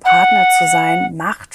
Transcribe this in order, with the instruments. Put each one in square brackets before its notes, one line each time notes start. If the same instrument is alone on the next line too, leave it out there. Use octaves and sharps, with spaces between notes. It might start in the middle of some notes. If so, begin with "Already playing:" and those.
[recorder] F#5